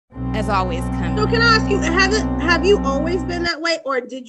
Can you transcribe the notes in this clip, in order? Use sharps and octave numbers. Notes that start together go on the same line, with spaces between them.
B1 B2 F#3 C4